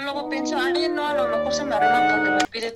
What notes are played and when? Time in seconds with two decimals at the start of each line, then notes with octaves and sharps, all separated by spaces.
0.12 B3 D#4
0.50 F4
1.07 D#2 D5
1.79 G#2 D3 D#4 F#5